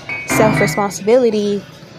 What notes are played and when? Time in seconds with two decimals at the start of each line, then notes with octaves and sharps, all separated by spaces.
0.09 C#7 D#7
0.30 D2 C3 D#3 C7 D7
0.57 B6 C#7